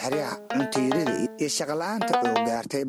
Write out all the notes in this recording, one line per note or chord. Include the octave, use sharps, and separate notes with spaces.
G#3
A#3
A3
G#3
G#3
A3
A#3
B3
B3
A#3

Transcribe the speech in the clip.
xeryaha cuntayirida iyo shaqola'aanta oo gaartay